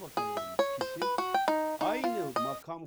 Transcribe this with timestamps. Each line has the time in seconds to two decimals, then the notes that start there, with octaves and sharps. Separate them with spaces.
0.17 G#4
0.37 E5
0.59 C#5
0.81 C5
1.02 B4
1.18 F#4
1.34 G5
1.48 D#4
1.81 D#4
2.04 F4
2.36 D#5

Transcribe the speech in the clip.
Bakanı olmuş kişi aynı makam